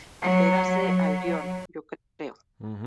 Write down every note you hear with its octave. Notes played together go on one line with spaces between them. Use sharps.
F#3
F#3